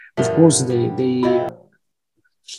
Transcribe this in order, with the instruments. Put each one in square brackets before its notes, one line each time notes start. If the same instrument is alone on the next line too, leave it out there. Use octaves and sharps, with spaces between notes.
[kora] G2 F3 [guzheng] D3 B3 [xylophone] A#4 E5
[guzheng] G3
[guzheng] C3 C4 E4 [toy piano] F4 D#5 F5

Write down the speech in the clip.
of course they they uh,